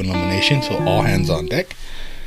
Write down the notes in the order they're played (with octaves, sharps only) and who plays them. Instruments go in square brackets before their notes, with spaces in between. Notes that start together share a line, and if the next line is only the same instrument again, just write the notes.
[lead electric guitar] D4 [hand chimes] E4
[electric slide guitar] D#3 G#5 [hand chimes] F4
[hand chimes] F#4